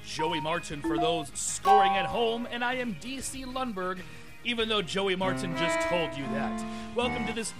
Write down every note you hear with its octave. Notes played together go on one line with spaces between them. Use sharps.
A#5
D#7
E4
F5
C#5 G5 B5
C3
D#4 E4
A3 F4
D#2 F#5